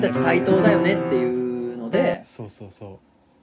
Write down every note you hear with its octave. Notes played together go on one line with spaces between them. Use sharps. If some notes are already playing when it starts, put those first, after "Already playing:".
Already playing: B2
C3
E3
F3
E3
F3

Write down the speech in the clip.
俺たち対等だよねっていうのでそうそうそう。